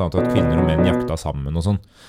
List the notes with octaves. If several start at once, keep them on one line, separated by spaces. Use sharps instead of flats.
B2
B2
F#3
B2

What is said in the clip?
at kvinner og menn jakta sammen og sånn.